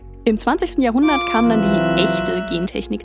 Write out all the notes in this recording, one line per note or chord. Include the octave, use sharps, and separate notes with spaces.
F4 D6
C3 E3 F#3 E5 F#6